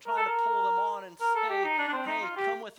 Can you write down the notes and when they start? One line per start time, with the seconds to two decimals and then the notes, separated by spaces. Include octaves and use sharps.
0.06 A#4
0.17 A4
0.26 A#4
1.21 A#4
1.35 A4
1.49 G4
1.64 D#4
1.78 D4
1.88 D4
1.93 C4
2.07 D#4
2.22 F4
2.37 G4